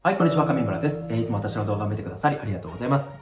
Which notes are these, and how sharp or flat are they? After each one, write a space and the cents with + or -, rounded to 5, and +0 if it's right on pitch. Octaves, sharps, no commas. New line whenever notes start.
E3 +5 D5 -10 E6 -5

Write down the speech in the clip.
はい、こんにちは、上村です。えいつも私の動画を見てくださりありがとうございます。